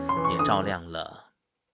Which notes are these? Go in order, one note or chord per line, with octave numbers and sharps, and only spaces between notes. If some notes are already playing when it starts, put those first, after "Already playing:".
Already playing: E2 C#4
C6
E3
C#6
D3 D#6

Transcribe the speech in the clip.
也照亮了